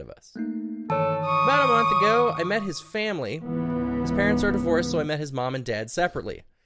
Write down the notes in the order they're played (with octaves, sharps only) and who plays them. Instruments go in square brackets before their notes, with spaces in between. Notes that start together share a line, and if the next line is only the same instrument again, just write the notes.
[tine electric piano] A3 A#3 D#4
[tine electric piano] G2 D#3 E3 [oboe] A4 [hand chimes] C#5 A5
[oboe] C#6 [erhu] D#6
[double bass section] C#2 G#2 E3 B3